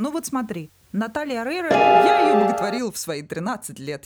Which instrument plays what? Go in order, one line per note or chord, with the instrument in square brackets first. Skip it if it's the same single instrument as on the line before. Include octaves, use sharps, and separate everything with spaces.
[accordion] G4 G#4 A5 [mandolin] D5 E5 G#5 [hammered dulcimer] F5